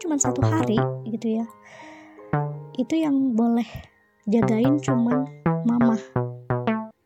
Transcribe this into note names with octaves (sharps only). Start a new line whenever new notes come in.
B2
A2
B2
C3
D3
C3
C3
C3
D3
E3
C3
B2
B2
A3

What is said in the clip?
cuma satu hari gitu ya itu yang boleh jagain cuman mama